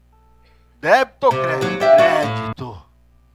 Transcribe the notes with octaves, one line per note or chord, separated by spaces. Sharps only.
C3
D#2 F#3
D4 G4 E5
D4 F#4
A2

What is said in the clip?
Débito ou crédito? Crédito